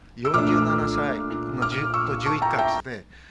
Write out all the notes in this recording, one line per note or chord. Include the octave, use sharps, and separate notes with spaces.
E6
A#2 A3 D4 D6 F6
D6 F6
C#6 E6
A5 C#6
G5 A#5
E5 G5